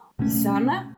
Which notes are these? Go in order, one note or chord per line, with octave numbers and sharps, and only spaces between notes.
B2 A3 C#4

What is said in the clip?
pisane